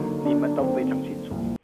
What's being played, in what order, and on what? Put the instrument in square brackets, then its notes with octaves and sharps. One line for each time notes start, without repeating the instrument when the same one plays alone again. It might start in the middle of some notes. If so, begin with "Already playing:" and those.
Already playing: [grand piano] D3 F#3 A#3 D#4
[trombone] D4
[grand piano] D3 F#3 A#3 D#4 [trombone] C4
[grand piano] C2 A#2 F3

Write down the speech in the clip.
你们都非常清楚。